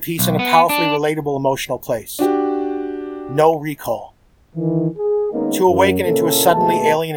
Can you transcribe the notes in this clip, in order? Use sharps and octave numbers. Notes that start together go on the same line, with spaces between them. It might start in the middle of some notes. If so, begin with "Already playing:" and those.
B1
B3
D4
D4 F#4 G4
D#3 E3
G#4
D#3 G#3 A#3 B3 C#4 D#4
F#2
A#2 C#3 A#3 C#4 E4 A4
B2 D#3 A3 A#3 G#4 A5